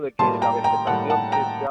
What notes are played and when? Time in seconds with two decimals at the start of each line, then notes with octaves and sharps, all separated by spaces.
0.19 A2 G3 A#3 A5 C6
0.42 G5 A#5
0.64 G5 A#5
0.87 A2 G3 A#3 F#5 A5
1.10 F#5 A5
1.32 G5 A#5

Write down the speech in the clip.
de que la vegetación que se ha